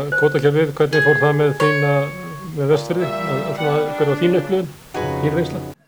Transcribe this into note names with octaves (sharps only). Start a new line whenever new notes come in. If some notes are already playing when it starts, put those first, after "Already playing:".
C5
G#4
C#5
A#2
G3 E5
G3 B3 F#5
D4
C#3
F2 C#3 D#4 F#4 G#4 B4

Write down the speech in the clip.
kvotakjærfið, hvernig fór það með þína með vestfyrði? Svona, hver var þín upplöðun, þín reynsla?